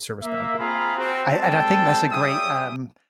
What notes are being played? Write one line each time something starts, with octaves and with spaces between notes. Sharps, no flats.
A#3 E5
C4 F4 G#4 F5 A#5 B5
C4 F#4
G3 G#3 C4 A4 G5 A5
G3 C#4 G#4 E5 G5 D#6